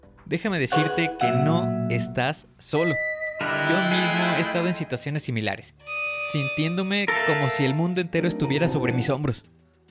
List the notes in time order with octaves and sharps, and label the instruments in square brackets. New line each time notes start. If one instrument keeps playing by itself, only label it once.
[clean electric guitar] B3 E4 G#4 B4 C#5 F#5
B1 A#2 F#3 E5 F#5
[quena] D#5 [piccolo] B6
[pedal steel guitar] D3 G3 A#4 [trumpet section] E4 F4 G5 [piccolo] F#6
[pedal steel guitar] A3 G#4
[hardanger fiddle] D5 D#6
[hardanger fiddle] A3 F5 [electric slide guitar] A4 A#4
[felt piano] F#3 A3 C4 D4 D#4 A#4
G1 C3 E3 A#5 D#7
C2 B3 C4 F#4 C5 A5
F3 D4 F#5 D#7
C#3